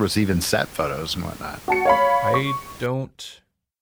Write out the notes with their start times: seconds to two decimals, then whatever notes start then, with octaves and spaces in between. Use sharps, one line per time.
1.68 F#4 A5 C#7
1.85 C#5 F5 B5
2.34 C#6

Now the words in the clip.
was even set photos and whatnot. i don't